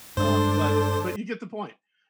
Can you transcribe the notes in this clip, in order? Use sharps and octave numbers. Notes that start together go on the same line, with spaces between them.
G2 G#3 D4 A4 C5